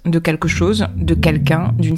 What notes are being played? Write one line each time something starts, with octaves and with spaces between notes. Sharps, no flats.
G1 F#2
F#2 B3
B1 E2 G2
D#2 C3 G3 A3
C#3 F3 A#3 B3
G2 A#2